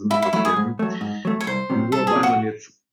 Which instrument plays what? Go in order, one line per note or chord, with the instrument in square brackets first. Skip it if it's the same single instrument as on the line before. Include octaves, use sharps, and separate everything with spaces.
[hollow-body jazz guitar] G#2 [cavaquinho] E4
[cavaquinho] E4
[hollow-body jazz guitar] F#3 A3 [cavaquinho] E4
[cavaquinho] G#4
[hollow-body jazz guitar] G#2
F#3 A3
G#2
F#3 A3
[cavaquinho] C#5
[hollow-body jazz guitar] C2 [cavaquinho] C5
[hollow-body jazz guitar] C3 F#3 C#4
[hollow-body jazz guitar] C2 [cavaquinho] A4
[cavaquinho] G#4
[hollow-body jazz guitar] C3 F#3 C#4
[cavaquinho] F#4